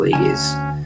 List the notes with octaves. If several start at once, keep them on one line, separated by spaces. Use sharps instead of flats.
D2 E3 C#4 G#5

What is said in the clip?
league is